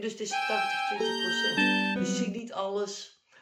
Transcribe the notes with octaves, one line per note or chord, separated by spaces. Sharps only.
G5 G#5 E6
A#3 G4 A4 A#5 G6
G3 B3 D4 A5
F#3 B3 C4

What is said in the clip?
Dus het is 80, 20% Dus zie niet alles